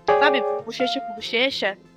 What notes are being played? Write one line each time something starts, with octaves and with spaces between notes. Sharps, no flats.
G#4 C#5 D5 G5 G#5 D6
F5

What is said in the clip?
Sabe, bochecha com bochecha.